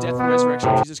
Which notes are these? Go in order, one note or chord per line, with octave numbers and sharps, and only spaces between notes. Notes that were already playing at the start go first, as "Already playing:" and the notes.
Already playing: B2
B3
A2 C3